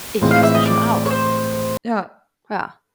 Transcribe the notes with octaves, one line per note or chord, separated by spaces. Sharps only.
A2 E3 G#3 C4 F4
F5
E5
D#5
D5
C#5
C5